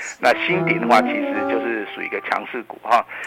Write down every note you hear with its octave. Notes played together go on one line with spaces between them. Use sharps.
E4
E3 F4
A#3
B3
D4
C#4
C#4 G4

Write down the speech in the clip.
那新鼎的话，其实就是属于一个强势股哈。